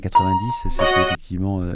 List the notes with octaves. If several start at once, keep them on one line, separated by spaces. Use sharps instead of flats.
A#5
F#4 C#5 D#5 F#5 C#6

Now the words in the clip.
90, c'était effectivement...